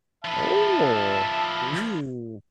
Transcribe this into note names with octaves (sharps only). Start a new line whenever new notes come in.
F3 B4 E5 A5